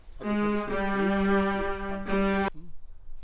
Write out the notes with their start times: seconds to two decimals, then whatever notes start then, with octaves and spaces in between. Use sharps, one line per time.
0.24 G#3
0.70 G3
2.08 G3